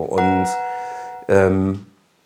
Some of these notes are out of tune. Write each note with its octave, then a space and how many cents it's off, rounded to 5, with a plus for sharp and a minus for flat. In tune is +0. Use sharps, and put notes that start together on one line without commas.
B4 +0 F#5 +0 A#5 +15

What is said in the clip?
Und ähm,